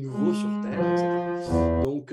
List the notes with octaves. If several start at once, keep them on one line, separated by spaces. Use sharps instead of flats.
G#3
F3
E2